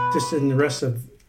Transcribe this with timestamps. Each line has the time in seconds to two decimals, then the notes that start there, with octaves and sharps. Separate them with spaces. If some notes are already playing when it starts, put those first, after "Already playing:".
Already playing: B2 B4
0.22 B3
0.59 F#3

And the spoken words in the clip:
Just in the rest of